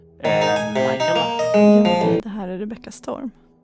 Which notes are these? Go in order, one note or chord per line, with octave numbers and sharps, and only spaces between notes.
D#3
D#4
G#5
C3
D#4
A#3
D#5
G#3
F3
A1